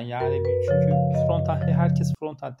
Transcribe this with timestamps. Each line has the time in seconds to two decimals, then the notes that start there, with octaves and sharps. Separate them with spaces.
0.20 F#2 A#4
0.45 B4
0.68 C#3 F3 C#5
0.91 F5
1.14 F#2 D#5
1.61 C#3 F3